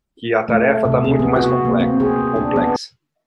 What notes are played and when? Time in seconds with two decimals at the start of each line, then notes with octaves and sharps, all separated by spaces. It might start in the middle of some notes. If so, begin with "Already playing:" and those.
0.49 A3
0.85 C3
1.04 G#4
1.19 B3
1.36 F#4
1.65 A#3
1.80 C4
2.00 G#4
2.36 D4
2.56 B3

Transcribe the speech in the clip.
que a tarefa está muito mais complexa.